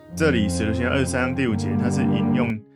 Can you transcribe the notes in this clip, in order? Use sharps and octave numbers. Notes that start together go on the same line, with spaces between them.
F2 F3 C4
G2 D3 G3 A#3